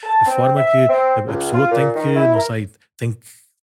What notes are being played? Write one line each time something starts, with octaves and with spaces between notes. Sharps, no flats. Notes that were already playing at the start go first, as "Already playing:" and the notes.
A5
C4
E5
C4
C#2
F4
A#2
D#3
E4
A#4